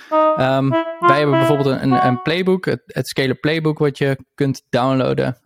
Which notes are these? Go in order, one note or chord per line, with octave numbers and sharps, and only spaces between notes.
D#4
E4
F4
E4
F#4